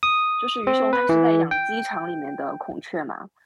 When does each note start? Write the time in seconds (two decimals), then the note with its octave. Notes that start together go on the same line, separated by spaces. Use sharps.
0.03 D#6
0.67 C4
0.93 B4
1.09 E3
1.51 G5